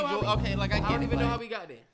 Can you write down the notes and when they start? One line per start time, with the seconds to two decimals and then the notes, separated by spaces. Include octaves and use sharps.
0.22 A#2
0.35 B1 C#3
0.73 D#1 D#2 G#2 C#3
0.89 C#2 A#3 C#4
1.11 C2 C#4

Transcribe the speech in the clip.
know how Jordan. we- Okay, like I get I don't it, even know like, how we got there.